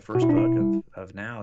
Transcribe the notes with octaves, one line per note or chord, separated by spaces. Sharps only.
B2 F#4
E4
D4
E4
G3